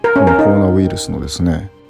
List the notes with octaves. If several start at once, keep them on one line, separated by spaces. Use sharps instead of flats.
A#4
C#4
A#4
D#4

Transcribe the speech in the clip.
このコロナウイルスのですね